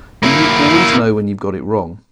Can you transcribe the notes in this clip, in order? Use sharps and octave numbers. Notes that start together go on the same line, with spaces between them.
A#3 E4